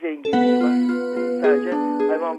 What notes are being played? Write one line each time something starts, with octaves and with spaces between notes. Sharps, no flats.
A4
B3 B4 F#5
F4
F4
F4
G#4
D4
G#4